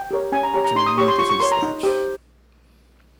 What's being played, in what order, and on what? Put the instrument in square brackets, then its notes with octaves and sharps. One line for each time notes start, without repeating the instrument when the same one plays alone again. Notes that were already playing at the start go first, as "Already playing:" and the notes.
Already playing: [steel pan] G5
G4 A#4 C#5
C#4 G#5
A#5
G4 C#5 A#5
A#5
D#4 C6
D#6
G4 C#5 C#6
C6
F4 C#6
C#6
A#4 C#5 C6
A#5
D#4
G4 C5